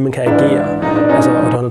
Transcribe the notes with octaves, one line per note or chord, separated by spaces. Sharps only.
G#2 E3 D4 E4
A#2 F3 D#4
D4
C#4 D#4
A#2 F3